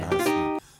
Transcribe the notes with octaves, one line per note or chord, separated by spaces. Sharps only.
G4
F4
D#4 G4